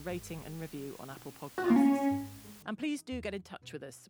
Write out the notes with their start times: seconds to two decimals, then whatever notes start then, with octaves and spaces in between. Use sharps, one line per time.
1.58 F#4
1.64 F4
1.70 A#3
1.76 C#4